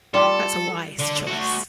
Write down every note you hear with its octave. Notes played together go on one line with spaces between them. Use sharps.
G3 F4 A4
D3
A3 F#4